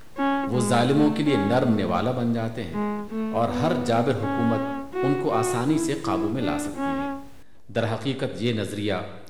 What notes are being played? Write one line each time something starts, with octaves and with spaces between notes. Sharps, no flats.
C#4
G#3
A3
C#4
A3
G#3
A3
B3
C#4
F#4
F#4
E4
E4
D4
C#4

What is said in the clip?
وہ ظالموں کے لیے نرم نوالا بن جاتے ہیں اور ہر جابر حکومت ان کو آسانی سے قابو میں لا سکتی ہے۔ در حقیقت یہ نظریہ